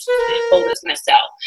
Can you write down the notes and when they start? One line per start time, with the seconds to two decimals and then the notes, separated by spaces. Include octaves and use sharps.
0.08 B4
0.18 A#4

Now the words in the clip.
the that's going to sell.